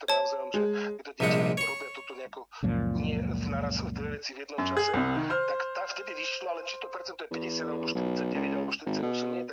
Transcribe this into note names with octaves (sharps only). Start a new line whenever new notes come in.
C#5 A5
G#3
A#1 C3 G3 G#3 F#5
C#5 C#6
C#2 F#2 A#2 F3
F#2
G#4
C2 C3
D#3
C5 C6 F6
E2
B1
C#2
G#1
B2